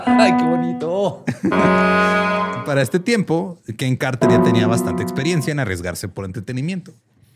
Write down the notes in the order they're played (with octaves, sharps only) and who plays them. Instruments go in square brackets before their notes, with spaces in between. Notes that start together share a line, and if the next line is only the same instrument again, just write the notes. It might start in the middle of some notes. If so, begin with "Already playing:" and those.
[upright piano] B3
[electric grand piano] F#2 [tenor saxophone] G#3
[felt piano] F3 F#3 B3 E5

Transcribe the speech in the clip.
Ay, qué bonito. Para este tiempo, Ken Carter ya tenía bastante experiencia en arriesgarse por entretenimiento.